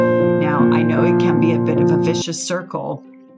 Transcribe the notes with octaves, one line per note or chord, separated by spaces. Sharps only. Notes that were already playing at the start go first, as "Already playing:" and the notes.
Already playing: A#2 F3 C5
F3
A#2
F3
A#2
F3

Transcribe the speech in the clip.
Now, I know it can be a bit of a vicious circle